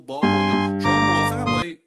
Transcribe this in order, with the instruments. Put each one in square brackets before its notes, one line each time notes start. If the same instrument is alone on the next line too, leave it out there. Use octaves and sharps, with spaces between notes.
[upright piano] G2 [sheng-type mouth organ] G#5 C6
[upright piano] G2
[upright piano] G1 [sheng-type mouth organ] A#5 D6
[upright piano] G1
[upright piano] A#2 [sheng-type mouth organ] C6 D#6